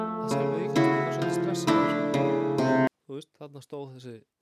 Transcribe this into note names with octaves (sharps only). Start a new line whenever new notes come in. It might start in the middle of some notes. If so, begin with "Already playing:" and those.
Already playing: F3 A3
C#3
C#3 E4 F#4
F3
A3 D4 E4
C#3
C3